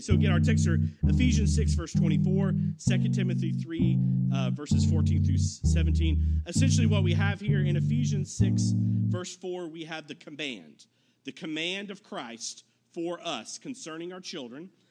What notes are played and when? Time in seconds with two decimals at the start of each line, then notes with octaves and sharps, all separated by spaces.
0.10 F#2 D#3 A3 D4
1.03 D#2 D3 G3 D4
1.95 G2 D#3 G3
2.87 C3 F#3 A#3
3.79 C3 F#3 C4
4.71 F#2 D3 A3
5.64 D#2 D#3 F#3
6.55 G2 D#3 A3 D4
7.48 G2 D3 A3
8.39 A2 F#3 A#3 D4